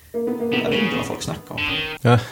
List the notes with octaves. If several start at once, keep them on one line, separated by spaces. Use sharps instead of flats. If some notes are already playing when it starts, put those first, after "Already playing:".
A#3
B3
A#3
C3 B3
A#3
C#3
B3
D3
D#3 C#4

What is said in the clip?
jag vet inte vad folk snackar om. Ja.